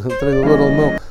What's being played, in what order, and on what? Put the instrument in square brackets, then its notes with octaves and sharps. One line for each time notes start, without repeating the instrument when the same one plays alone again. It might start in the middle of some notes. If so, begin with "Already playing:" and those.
[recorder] C5
C#5
D5
[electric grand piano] E3 G3 A#3 C#4 [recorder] D#5 F5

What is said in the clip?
treinador alemão